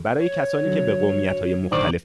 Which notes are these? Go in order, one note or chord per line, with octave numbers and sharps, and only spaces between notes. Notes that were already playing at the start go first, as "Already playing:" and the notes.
C#5
D3 F#3
B1 A2 D3 D#3 C5 D5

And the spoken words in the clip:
برای کسانی که به های مختلف